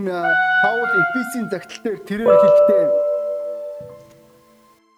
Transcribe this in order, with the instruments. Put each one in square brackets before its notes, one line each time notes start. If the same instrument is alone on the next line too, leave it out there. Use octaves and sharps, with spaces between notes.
[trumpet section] F#5
F5
[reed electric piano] B4 D5 E6